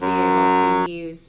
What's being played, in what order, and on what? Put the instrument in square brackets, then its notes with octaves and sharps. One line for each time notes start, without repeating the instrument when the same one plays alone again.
[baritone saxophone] F#2